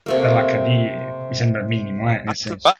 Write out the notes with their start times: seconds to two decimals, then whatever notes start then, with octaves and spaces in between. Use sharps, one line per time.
0.06 C3 A3 A#3